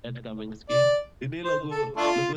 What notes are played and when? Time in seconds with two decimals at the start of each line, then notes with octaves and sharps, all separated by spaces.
0.69 D5
1.44 C5
1.71 A4
1.97 A3 D4 F4